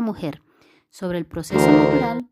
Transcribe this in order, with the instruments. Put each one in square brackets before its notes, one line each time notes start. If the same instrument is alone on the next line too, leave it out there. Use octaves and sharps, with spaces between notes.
[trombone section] D2 [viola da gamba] E3 A#4 C5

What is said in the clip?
mujer, sobre el proceso natural